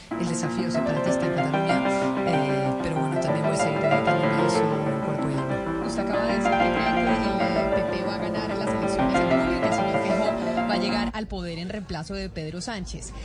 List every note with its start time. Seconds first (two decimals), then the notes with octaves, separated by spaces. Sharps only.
0.11 A#2 E4
0.27 F3
0.43 A#2
0.59 F3
0.74 C3 E5
0.85 F3 D5
0.96 C5
1.06 C3 D5
1.22 F3
1.38 C3 F5
1.53 G3 G5
1.69 C3 F5
1.85 G3
2.01 C3
2.17 G3
2.27 F5
2.33 C3 G5
2.49 G3
2.65 C3
2.80 F3
2.96 C3 G5
3.12 F3 E5
3.28 A2 D5
3.44 G3 E5
3.59 A2 F5
3.76 G3
3.84 E5
3.91 A2 F5
4.07 F3 F5
4.23 A2
4.38 F3 A#4
4.54 A2 A4
4.71 G3
4.86 A2
5.02 G3
5.18 C3 E4
5.34 C3 C5
5.50 G3 D5
5.66 E3
5.82 A#2
5.98 G3
6.13 A#2 D5
6.29 G3
6.45 A#2 F5
6.52 G5
6.60 F3 F5
6.77 A#2
6.86 G5
6.93 F3 F5
7.07 A2 G5
7.24 G3
7.40 A2 F5
7.56 G3 E5
7.72 A2 D5
7.88 F3
8.04 A2
8.20 F3
8.36 A2
8.51 G3
8.67 A2
8.83 G3
8.99 C3 G5
9.14 F3 F5
9.30 C3 E5
9.46 F3
9.62 A2 E5
9.72 F5
9.78 G3 G5
9.94 A2 F5
10.10 G3 E5
10.25 A#2 E5
10.42 F3 E5
10.57 A#2 F5
10.73 F3 F5
10.89 A#2